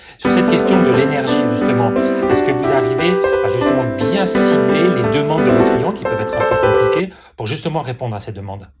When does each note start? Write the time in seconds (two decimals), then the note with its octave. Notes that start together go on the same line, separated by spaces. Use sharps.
0.25 G3 B3
0.36 G3
0.48 A3
0.59 B3
0.66 C4
0.73 G3 B3
0.93 A3 C4
1.27 B3 D4
1.61 G3 B3
1.96 C4 E4
2.23 G4
2.30 D4 F#4
2.64 E4 G4
2.98 G4 B4
3.24 C5
3.32 G4 B4
3.61 D4
3.66 C4 E4
4.01 A3 C4
4.35 G3 B3
4.51 A3
4.69 G3
5.04 A3
5.38 G3 B3
5.49 C4 E4
5.60 F#4 A4
6.05 A4 C5
6.33 D5
6.40 A4 C5
6.51 A4 C5
6.63 G4 B4
6.74 G4 B4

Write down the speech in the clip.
Sur cette question de l'énergie, justement, est-ce que vous arrivez à justement bien cibler les demandes de vos clients qui peuvent être un peu compliquées pour justement répondre à ces demandes?